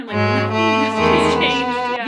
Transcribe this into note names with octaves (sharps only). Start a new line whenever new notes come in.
G#2 F#3 G#3
A3
E2 D#3 G#3 A3
B3